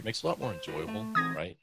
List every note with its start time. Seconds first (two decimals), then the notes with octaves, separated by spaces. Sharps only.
0.42 C5
0.68 E4 F#4 B4
0.87 A3 E5
1.15 E3 C4 D#4 D#6 G#6 A#6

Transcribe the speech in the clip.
It makes it a lot more enjoyable, right?